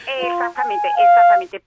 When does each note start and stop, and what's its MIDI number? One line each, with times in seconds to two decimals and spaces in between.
0.20 0.46 65
0.58 0.93 80
0.96 1.36 77